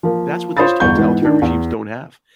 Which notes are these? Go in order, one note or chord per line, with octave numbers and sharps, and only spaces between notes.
F3 A#3
F4 C5 C#5 B5 D#6 A6
G1 E2 C#6 G6
G#2 E3 B3
D#3 D4
E2